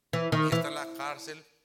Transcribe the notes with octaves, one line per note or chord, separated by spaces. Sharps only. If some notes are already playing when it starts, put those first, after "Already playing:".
E3
D#3
E3